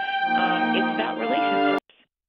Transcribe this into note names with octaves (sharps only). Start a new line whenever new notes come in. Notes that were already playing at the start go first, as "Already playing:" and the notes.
Already playing: G5
F3 A#3 D#4
D3 G3 D4 F5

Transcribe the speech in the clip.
Um, it's about relationships.